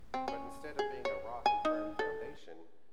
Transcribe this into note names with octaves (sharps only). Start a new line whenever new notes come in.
C4
C#4
G#4
C#5
G#5
D#4
A4